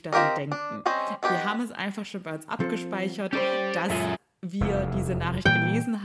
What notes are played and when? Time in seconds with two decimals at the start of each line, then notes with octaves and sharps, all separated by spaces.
0.13 C4 F4 G4 A#4 D#5
0.52 D4
0.86 G3 C4 C#4 C5 D#5
1.23 D#3 B3 G4 B4
2.60 F3 C4 A4
3.33 C#4 G4 A4 C5 D5
3.90 F#2 G#3 F4 A4 E5
4.61 F1 E2
5.45 A#2 E3 G3 G5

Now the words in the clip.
daran denken. Wir haben es einfach schon bei uns abgespeichert, dass wir diese Nachricht gelesen